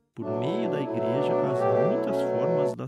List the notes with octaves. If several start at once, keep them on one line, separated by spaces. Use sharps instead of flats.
B2 F#3 A3 D4
E4
D4
B2 F#3 A3 E4
E4
D4
D4
B2 F#3 A3 F#4
G4
G4
E4
B2 F#3 A3 C#4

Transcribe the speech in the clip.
por meio da igreja, as muitas formas da